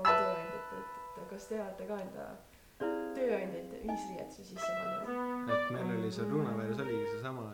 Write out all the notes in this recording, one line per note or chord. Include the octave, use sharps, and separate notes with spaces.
B4 E5 A5 B5 E6
C4 E4 G#4 D5 F5
D#4 D#5 G#5
E5
B3
D5
F#3
G#3
A#4